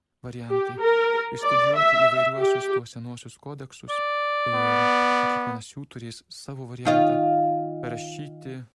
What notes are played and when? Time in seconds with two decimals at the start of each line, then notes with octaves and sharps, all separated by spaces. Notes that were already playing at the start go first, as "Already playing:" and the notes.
0.51 G4
0.81 A#4
1.42 D5
1.76 E5
2.38 G4
3.90 D5
4.55 B3
6.85 D#3 F4 D#5